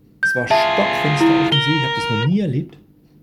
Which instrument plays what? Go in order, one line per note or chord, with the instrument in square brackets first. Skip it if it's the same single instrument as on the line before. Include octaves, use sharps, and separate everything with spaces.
[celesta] G6
[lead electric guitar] F4 G#4 [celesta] E5 A5
[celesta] E4
[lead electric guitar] A#4 [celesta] G7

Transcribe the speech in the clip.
Es war stockfinster auf dem See. Ich habe das noch nie erlebt.